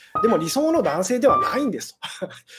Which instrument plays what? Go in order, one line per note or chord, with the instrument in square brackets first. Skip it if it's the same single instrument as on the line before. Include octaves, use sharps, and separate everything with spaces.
[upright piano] D#6
D6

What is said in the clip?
でも理想の男性ではないんですと。